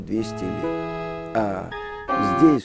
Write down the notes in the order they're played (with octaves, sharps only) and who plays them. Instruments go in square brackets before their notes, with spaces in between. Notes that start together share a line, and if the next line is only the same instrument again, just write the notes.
[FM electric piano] A2 [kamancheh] G#4 E5
[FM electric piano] E3 B4
[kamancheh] G#4 [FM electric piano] A#5 G#6 A6
[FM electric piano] F3 C4 C#4 [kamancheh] F4 C#5 [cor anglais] G4